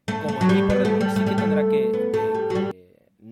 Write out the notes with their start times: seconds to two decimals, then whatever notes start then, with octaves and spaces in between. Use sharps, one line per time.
0.08 A3
0.28 A3
0.41 F#3
0.49 G3
0.70 B3
0.85 A3
1.01 G3
1.16 A3
1.26 G3
1.38 A3
1.94 B3
2.14 A3
2.34 G3
2.50 F#3
2.55 G3